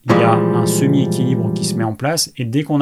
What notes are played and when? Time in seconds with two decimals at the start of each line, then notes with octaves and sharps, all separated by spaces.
0.09 A#2 E3 F3 G3 G#3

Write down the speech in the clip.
il y a un semi-équilibre qui se met en place, et dès qu'on